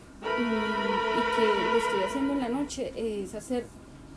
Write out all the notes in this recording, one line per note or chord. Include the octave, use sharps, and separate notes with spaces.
A3 A#4 B4 B5